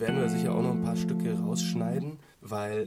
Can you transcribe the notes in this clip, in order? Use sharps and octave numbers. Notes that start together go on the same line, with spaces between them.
F3 A3 F#5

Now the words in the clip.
werden wir sicher auch noch ein paar Stücke rausschneiden, weil